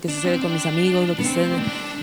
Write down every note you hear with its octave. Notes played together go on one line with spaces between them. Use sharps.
D4
C4
D4
B3
C4
D4
D4